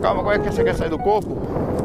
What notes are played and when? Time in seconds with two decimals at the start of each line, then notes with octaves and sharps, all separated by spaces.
0.11 C5
0.31 G#4
0.56 A#4
0.71 B4
0.99 F#5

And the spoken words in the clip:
Calma, como é que você quer sair do corpo?